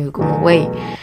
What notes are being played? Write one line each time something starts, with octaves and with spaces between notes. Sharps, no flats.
E2 B2 F#3 A3
E2 B2 F#3 A3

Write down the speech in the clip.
dijo como, güey,